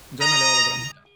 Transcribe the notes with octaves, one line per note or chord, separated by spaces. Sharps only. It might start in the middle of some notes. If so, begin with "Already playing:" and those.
D#5 A#5